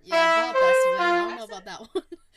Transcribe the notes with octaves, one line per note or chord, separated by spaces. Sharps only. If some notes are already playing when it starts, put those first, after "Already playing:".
E4
C5
F4